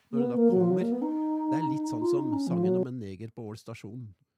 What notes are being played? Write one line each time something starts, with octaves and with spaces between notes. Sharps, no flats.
A#3
B3
A#3
F#3
F3
F#3
A#3
B3
D#4
D#4
D#4
F4
D#4
C#4
F3
F#3